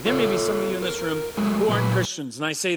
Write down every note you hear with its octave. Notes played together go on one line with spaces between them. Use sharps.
F4 A4 C#5
A#4
F#3 G#3 A3
A#2 F#3 B4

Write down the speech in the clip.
There may be some of you in this room who aren't Christians, and I say